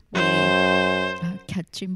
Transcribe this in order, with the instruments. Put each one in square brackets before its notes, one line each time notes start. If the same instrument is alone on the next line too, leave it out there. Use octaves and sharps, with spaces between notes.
[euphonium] F#2 [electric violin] C5